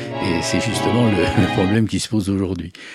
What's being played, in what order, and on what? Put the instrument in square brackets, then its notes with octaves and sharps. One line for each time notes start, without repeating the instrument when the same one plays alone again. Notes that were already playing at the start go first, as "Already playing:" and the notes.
Already playing: [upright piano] A#2 C#3
[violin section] E4 A#4 C#5 E5 G#5
G4 C#5 E5
[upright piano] G#2 B2 [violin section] C#4 E4 G4 C#5
[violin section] G#4 C#5 G#5
[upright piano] G#2 B2 [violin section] G#4 D#5 G5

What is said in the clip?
et, c'est justement le, problème qui se pose aujourd'hui.